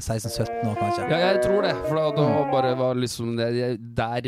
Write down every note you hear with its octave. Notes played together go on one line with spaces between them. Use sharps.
A#2
A#3
F4
B3
B2
F#2
D#4
A3
C#4
C4
E4